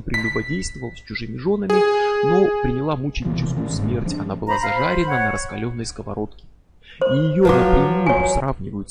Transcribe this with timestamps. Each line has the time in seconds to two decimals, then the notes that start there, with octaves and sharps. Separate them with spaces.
0.14 B6
1.70 G#4
3.25 B1 C3 E3 F3
3.57 D#3 C#4
3.70 G1 G#2
4.06 F3 C#4 D4
4.48 C5 A#5 B5
4.61 F5
4.76 C5 B5
5.07 C#5 F#5
7.02 C5
7.45 F3 F#3 F4 B4 D6
8.07 C#5 G#5